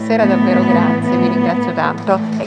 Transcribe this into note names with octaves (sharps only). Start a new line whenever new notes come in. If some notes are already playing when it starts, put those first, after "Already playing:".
Already playing: A2 E3 A3
B3
B3
A2 E3 A3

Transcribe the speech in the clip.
sera, davvero grazie, vi ringrazio tanto e